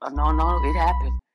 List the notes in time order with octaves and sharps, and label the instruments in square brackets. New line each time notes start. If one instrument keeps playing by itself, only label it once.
[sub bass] B1 [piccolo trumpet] B5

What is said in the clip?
Oh, no, no, it happened.